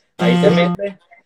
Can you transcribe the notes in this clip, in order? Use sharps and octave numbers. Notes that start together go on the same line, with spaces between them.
F3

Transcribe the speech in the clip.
Ahí te metes